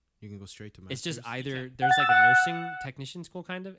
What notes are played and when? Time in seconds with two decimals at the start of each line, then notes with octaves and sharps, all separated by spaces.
1.82 F#5
1.91 A6
2.00 E6
2.09 F#5